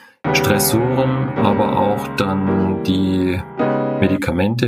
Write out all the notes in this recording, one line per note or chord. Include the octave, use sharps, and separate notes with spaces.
D#2 C#3 G3 B3 G4
C#2 C#3 G3 A#3
E3 G3 A#3
C#3 G#3 B3 D#4 G4